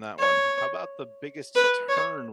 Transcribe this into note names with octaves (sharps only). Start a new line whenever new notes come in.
C#5
B4
C#5